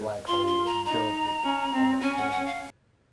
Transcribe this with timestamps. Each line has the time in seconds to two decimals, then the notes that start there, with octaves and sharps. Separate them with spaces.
0.27 F4 C6
0.47 C6
0.66 A#5
0.85 D#4 A#5
1.44 C#4
1.73 C4
2.02 C#4 G#5
2.17 F#5
2.31 F#5
2.46 F5